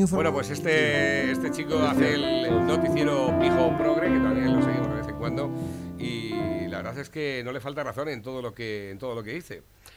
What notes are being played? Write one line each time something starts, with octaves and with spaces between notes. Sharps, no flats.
G2 G4
D3 F3
G2 E4
C4
F3
D4
G2 C4
C4
D4
F3
E4
F2 F4
E4
D3 F3
D4
F2 E4
F4
E4
D3 F3 F4
E4
D2 C4
C4
C3 E3
D4
D2
C3 E3
F2
D3 F3
F4
F2 E4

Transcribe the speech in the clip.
informado... Bueno, pues este, este chico Es hace cierto, el cierto. noticiero Pijo Progre, que también lo seguimos de vez en cuando, y la verdad es que no le falta razón en todo lo que, en todo lo que dice.